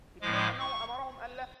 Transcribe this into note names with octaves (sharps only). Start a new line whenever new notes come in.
A2 F3 G#3 D6
C#6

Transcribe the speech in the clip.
اثنين انه أمرهم ألا